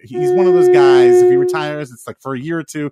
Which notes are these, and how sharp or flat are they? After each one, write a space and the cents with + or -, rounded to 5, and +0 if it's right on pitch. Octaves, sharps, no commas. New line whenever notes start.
F#4 -40